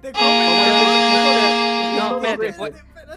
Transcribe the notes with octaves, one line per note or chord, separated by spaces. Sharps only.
A#3 G#4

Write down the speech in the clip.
¿Te comes ¿Cómo la era? torta? Espera, ¿Qué? no, espérate, Espérate, fue, espérate.